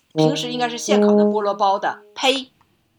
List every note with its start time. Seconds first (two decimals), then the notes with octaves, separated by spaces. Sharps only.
0.17 D#3
0.89 G#3